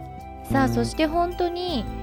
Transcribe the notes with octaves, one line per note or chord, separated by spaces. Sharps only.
A#2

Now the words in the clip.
さあそして本当に